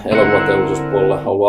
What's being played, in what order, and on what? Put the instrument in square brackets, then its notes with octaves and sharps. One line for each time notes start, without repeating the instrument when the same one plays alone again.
[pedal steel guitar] D3 C4 E4 A#4 F#5